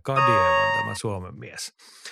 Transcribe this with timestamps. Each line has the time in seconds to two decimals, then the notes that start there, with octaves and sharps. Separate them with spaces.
0.16 C#5 A#5 D#6